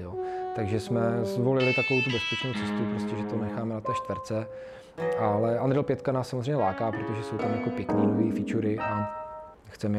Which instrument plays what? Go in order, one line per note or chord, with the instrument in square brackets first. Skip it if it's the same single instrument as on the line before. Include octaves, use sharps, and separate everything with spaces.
[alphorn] F#4
G3
[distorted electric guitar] A4
E4
[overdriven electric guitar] G#2
[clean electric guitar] C5
[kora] E3 F#3 D#5
[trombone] C#4
[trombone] C#3 [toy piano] E4
[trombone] F#2 [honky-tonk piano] B3 [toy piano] A#4 F5
[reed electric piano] G3 G#3 A#3 B3 C#4 D#4
D#5 G5 A#5 E6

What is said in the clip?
Jo. Takže jsme zvolili takovou tu bezpečnou cestu, prostě, že to necháme na té čtverce. Ale Unreal 5 nás samozřejmě láká, protože jsou tam jako pěkný nový featurey a chceme